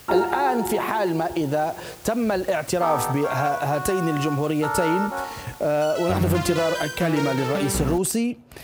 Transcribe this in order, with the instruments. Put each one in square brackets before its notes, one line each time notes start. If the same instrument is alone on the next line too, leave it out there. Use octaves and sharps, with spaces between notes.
[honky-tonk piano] F4 F#4 G#4 A#5 F6
[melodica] B3 D#4 G4 A4
C#5 F5 G5
B4
F#4
D4 A4 A#4
C#4 F#4
[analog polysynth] F#6
E5
F#2
F4
B4
G6
E3
A#4
A4
G3
B1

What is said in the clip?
الآن في حال ما إذا تم الاعتراف بهاتين الجمهوريتين ونحن في انتظار كلمة للرئيس الروسي